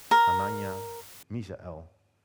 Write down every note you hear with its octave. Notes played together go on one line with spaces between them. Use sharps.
A#4